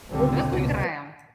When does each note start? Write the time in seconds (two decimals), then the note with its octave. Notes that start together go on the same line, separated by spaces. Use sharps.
0.12 C#2 A#2 D3 G3 C4
0.52 C#2 B2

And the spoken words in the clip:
Он Давай поиграем.